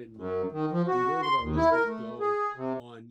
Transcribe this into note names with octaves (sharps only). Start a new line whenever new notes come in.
F#2
D#3
F3
F#4
C6
D#2
E4
A#4
A3
G#4
C3